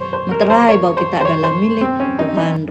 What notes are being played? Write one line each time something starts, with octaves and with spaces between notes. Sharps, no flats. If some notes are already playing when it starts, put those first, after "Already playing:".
Already playing: C5 C#5
C5
A#4
C5
C#5
C5
C5
C#5
C5
C4
C#4
D#4
D#4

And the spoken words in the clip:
meterai bahawa kita adalah milik Tuhan.